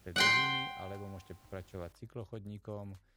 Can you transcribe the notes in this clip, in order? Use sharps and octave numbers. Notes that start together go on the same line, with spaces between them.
F#5 G5 C6